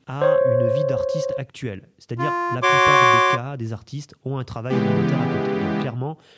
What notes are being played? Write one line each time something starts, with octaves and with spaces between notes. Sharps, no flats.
C5 C#5
F4
F#4 C#5 C6 D6
C#3 E3 G#3 B3 G4